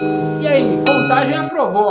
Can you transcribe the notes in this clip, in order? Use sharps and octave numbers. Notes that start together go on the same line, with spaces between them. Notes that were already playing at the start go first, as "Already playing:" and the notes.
Already playing: D#3 G#3 D#4 G4 B4
D#3
G#3 D#4 G4 B4
C#3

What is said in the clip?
E aí, contagem aprovou.